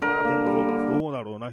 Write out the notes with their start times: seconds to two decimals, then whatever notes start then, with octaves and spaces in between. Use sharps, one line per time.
0.02 D3 A#4
0.25 A#3
0.46 G3
0.69 D3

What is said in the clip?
まあでもそう、どうだろうな。